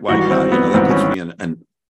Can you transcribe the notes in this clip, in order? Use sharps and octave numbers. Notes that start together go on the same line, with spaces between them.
G#1 G#2 E3 G3 F#4
C4
B3
G#1 G#2 E3 G3 C4
C#4